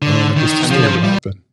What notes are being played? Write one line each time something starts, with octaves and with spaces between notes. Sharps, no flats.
D3
D#3
F3
G3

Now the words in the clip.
Uh, like, what's the I story? mean, it what happened?